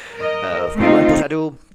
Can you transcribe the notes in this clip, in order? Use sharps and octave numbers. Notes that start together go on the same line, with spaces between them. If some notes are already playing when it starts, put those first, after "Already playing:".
A#4 D#5
A3 C4 D#4 F4